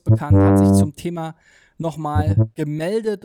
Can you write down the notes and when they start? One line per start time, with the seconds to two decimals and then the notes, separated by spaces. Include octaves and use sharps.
0.09 A2
0.30 G2
2.15 F#2
2.27 G2
2.37 A2